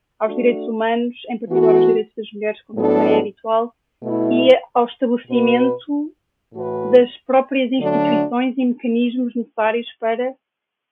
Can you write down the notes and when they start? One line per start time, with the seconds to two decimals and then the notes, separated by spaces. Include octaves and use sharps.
0.23 A3 D4 F#4
1.49 E3 B3 F#4 A4
2.75 A2 F#3 B3 D4 A4
4.02 B2 A3 E4
5.27 B2 B3 F#4 B4
6.54 A2 E3 A3 F#4 B4
7.79 D3 F#3 A3 D4 F#4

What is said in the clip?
aos direitos humanos, em particular aos direitos das mulheres, como também é habitual, e ao estabelecimento das próprias instituições e mecanismos necessários para